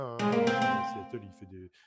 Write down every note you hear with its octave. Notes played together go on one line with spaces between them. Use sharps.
G#3
A#3
C4
C4